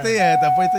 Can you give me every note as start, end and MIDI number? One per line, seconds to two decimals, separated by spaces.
0.19 0.76 78